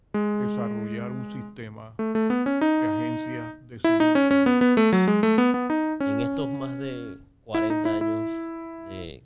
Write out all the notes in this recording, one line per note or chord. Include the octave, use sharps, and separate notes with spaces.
G#3
A3
A3
B3
C#4
D#4
E4
D#4
C#4
C#4
B3
B3
A3
F#3
G#3
A3
B3
B3
D#4
C#4
E4
D#4
E4
E4